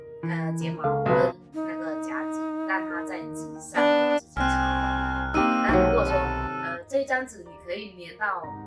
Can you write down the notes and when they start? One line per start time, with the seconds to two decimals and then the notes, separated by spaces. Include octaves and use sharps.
0.23 E3
0.84 C#2 A4 F5
1.06 B1 C3 F#3 B4
1.54 D#4
3.75 B3 D4
4.37 C2 C4 G#5 F6 F#6
5.34 A#3 C4 D#4 G4 E6 D#7
5.69 B1 C3 D#3 F#3
6.08 A4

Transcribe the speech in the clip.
呃睫毛跟那个夹子，让它在纸上面自己去画。那如果说呃这张纸你可以粘到